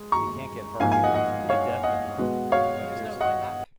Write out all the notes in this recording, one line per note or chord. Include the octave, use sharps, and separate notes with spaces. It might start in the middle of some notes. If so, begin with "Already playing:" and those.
Already playing: G#3
A#5 C#6
G#2 F3 A#3 F5 G#5
F5 G#5
D#5 F#5
D#5 F#5
C#5 F5
D#5 F#5
B2 G#3 B3
C#5 F5
D#5 F#5